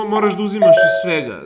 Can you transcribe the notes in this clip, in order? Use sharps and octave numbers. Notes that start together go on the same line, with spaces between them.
G5
E5
C#5